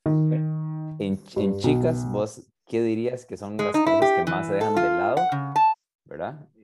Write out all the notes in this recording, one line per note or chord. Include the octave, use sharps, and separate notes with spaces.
D#3
G2
B1
G#3
D#4
E4
G4
E3
A4
F4
F#5
C#3
A5